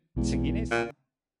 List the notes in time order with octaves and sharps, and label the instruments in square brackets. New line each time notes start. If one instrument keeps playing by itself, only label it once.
[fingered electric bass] B1 G#3 [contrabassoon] E2
[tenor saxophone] A#2